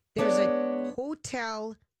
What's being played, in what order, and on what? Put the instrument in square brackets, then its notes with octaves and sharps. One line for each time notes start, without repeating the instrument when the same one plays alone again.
[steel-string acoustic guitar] G#3 B3 C#5 [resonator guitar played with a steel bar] D4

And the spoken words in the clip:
There's a hotel